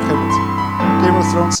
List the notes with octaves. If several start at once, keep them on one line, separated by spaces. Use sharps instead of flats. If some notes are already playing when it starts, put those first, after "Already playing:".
Already playing: G2 E3 A3 C4
B5
C6
B5
B5
G2 E3 A3 C4 A5
A5
B5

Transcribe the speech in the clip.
kommen. Game of Thrones